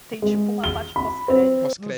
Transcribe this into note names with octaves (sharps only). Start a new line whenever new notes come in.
G#3
G7
B5
C4